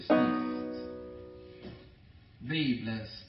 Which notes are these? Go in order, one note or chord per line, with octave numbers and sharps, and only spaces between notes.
F#3 B3 D#4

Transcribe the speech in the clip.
stift. Bibelns